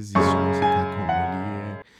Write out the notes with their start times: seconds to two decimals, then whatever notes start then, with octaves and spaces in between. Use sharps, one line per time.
0.15 F#2 C#3 G#3 C#6
0.62 G#5
1.09 F#5